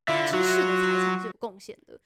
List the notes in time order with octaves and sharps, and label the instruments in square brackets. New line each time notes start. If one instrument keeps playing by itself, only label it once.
[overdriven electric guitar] D3 [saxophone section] E4 F4 E5
[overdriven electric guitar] F#3 [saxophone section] F4 F#4